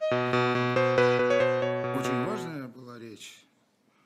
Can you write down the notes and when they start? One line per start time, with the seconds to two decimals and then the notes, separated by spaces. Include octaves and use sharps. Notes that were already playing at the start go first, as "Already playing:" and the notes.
Already playing: D#5
0.11 B2
0.33 B2
0.55 B2
0.76 B2 C5
0.98 B2 B4
1.19 B2 B4
1.30 C#5
1.40 B2 C5
1.62 B2 C#5
1.84 B2
2.05 B2
2.26 B2